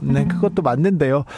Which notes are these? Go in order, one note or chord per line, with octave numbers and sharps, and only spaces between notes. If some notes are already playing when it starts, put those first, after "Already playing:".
A#3
G#3
F3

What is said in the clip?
네, 그것도 맞는데요.